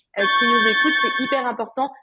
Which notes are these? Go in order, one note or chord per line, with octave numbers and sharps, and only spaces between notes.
C#6 G6 A6